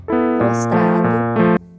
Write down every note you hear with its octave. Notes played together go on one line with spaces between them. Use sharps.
B3 E4 A4
A#2
F3 A3
A#2
F3 A3